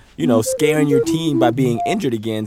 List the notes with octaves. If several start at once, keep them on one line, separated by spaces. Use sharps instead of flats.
B3
C5
A#4
C#4
A#4
E4
E4
D3
F5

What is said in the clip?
you know, scaring your team by being injured again.